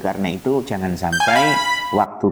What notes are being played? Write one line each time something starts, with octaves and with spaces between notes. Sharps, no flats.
G6
G#5
F5
B5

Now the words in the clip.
karena itu jangan sampai waktu